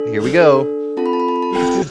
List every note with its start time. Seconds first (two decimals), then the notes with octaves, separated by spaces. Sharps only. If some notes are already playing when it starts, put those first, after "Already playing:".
Already playing: D4 A4
0.40 D4 A4
0.97 C4 F4 A4 A5
1.06 B5
1.13 A5
1.20 B5
1.28 A5
1.36 B5
1.42 A5
1.56 C4 F4 A4 G5